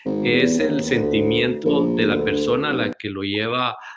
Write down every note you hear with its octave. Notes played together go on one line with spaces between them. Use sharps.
G#1
E2
D#2
D2
A#1
D2
B1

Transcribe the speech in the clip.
Es el sentimiento de la persona la que lo lleva